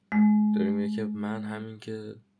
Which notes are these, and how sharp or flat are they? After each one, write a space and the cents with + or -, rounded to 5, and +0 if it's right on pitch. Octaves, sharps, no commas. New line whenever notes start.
G#3 +30